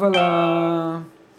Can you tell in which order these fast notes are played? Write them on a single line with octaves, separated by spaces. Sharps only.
G5 E5 C#5